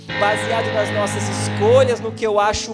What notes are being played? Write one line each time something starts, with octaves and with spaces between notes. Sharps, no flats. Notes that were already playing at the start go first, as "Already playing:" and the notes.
G#2 C4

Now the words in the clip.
baseado nas nossas escolhas, no que eu acho